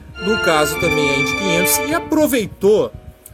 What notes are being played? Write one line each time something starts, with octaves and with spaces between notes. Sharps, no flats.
A3 F4 A4 F6
C4 A4 D6
D4 A4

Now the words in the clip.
no caso também a Indy 500, e aproveitou